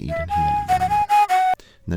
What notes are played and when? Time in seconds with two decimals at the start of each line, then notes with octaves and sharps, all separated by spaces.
0.09 E5
0.30 G#5
0.69 F#5
0.80 F#5
0.89 G#5
1.09 G#5
1.29 F#5